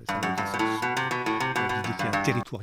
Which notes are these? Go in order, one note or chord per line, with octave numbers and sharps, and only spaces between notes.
G2
F#2
G2
B2
A2
B2
C3
B2
A2
C3
B2
B2
F#2
G2
G2